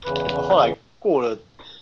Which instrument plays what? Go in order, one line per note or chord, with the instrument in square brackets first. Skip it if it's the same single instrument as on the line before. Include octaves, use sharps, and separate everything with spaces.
[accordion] E2 C#3 E3 B4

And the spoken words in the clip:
后来过了，